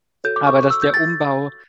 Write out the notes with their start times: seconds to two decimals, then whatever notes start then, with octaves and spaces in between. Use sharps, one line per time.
0.24 F#4 A4 C#5 G6
0.36 D6
0.47 C#6
0.59 C#6
0.71 E6
0.82 G6
0.94 A6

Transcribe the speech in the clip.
Aber dass der Umbau